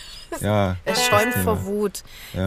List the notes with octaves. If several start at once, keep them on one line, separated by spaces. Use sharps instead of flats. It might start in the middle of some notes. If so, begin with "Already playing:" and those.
A3
B3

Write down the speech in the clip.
Ja. er schäumt vor. Wut, Ja.